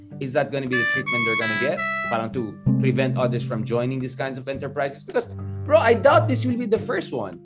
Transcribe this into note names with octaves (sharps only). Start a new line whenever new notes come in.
D5
C#6
E4
E5
C3 G#3 A3 C4
G2
A2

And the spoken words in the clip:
Is that gonna be the treatment they're gonna get? Parang to prevent others from joining these kinds of enterprises? Because, bro, I doubt this will be the first one.